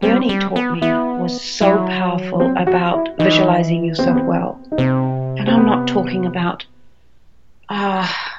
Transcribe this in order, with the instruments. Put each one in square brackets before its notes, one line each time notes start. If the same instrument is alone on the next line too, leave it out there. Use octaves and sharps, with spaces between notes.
[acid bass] G3 [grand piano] C4
[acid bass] G3
B3
[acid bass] B3 [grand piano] E4
[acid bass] F#3 [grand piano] E4
[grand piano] C4
F#4
E4
[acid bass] E3 [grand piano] D#4
[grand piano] C4
B3
C4
D#4
[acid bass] C3 [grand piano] C4
[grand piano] C4
B3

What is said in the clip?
Bernie taught me was so powerful about visualizing yourself well. And I'm not talking about, uh,